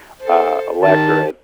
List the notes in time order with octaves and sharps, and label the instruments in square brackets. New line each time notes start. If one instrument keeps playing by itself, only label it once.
[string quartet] A4 C5
[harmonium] D#3 [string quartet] G4 [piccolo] A5